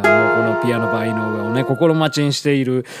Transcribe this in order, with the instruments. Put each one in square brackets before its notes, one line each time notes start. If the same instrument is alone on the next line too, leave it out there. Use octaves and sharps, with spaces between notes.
[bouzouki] D#3 E3 A3 [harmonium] F4 A#4 [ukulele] G#4 [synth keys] F6